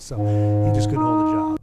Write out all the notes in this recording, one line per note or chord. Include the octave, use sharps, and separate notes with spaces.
G#2
D#4